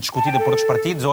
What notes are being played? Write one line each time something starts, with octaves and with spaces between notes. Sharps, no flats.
A5
G5
A4